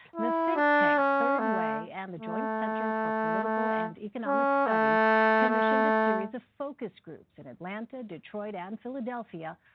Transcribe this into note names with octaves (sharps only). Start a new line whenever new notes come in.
E4
D4
C#4
A3
A3
A3
C#4
A3
A3